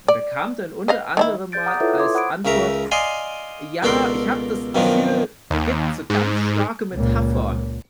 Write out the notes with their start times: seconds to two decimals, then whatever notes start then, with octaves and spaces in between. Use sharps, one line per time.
0.08 D5
0.88 B4 D#5 F5
1.17 D#3 D4 E4
1.52 G#4 D5 G6 A6 D7
1.66 F#5 A#5 D6 D#6
1.80 E4 F4 A4 B4 C#5 E5
1.98 C6 D6 D#6 G#6
2.14 C5 F#5 B5 D#6 G#6 D7
2.45 C#2 C#3 A#4 E5 A#5
2.91 D5 D#5 F5 G#5 C6
3.83 C#2 B2 A4 A#4 D5 C6
4.75 F#2 B2 D#3 F3 D4
5.50 D#2
6.10 G#2
6.93 C#2 A#2